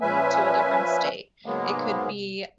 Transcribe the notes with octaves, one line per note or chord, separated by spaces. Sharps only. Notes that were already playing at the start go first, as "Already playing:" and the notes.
A#2 F3 C#4 B4 E5 G#5
G#2 F#3 G#3 A#3 B3